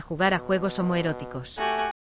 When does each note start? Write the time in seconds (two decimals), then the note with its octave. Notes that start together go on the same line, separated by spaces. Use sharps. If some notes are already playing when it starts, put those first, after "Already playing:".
0.20 B2
1.57 A3 F#4 G4 F#5 G#5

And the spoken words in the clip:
jugar a juegos homoeróticos.